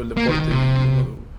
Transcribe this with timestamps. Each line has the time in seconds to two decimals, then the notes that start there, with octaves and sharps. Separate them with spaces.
0.17 A#3
0.28 D#3
0.40 D#3
0.52 C3